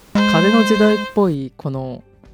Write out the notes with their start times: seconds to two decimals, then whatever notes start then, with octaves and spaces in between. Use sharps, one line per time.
0.15 G#3 C5